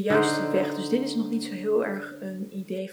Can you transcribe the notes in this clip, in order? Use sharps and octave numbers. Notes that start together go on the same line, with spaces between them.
D3 D#4 C5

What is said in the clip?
juiste weg. Dus dit is nog niet zo heel erg een idee